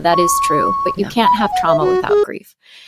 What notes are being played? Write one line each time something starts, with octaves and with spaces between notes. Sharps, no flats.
C#6
B5
G#5
F#5
E5
F#4
G#4